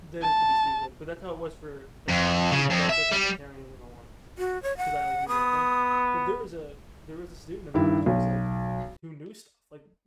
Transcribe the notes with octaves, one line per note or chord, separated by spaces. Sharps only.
A5
F2
C#3
F2
E5
G3
F#4
C#5
F#5
B3 D#6
G2 D#3 G3 E4
B1